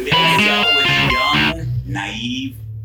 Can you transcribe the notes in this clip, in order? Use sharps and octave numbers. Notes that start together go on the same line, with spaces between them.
E3 B5
G#3
F5
C#3 F4
C6
D2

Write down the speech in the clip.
they in had the- dealt with young, naive,